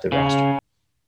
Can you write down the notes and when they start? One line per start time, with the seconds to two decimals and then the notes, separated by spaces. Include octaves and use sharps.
0.12 C#3